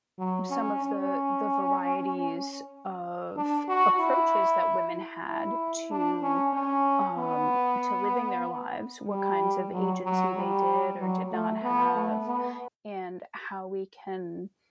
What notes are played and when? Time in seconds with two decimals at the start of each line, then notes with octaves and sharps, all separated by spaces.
0.19 F#3
0.50 C#4
0.83 C#4
3.37 D4
3.68 F#4
4.00 E4
5.27 E4
5.91 D4
6.23 C#4
6.54 C#4
7.18 B3
9.09 G3
9.73 F#3
10.04 F#3
10.36 G3
11.00 F#3
11.32 A3
11.63 B3
11.95 A3
12.27 B3